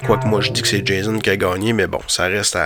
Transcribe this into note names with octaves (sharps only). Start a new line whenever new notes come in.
C3
G#2
C3
A#2
C3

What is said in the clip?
Quoique moi je dis que c'est Jason qui a gagné, mais bon, ça reste à,